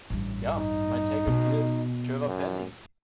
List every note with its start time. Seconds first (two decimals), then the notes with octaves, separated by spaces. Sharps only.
0.10 A1 G2
0.58 D#4
1.27 B2
2.27 F#2